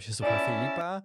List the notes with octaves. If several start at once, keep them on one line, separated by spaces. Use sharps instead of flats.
C#4 E4 D5 A5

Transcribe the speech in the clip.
się słucha Filipa.